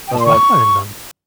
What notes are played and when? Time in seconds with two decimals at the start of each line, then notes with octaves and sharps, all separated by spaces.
0.08 G5
0.14 A5
0.20 C6
0.26 C#6